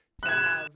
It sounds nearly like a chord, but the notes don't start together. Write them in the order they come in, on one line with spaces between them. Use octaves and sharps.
F#6 E7 G#6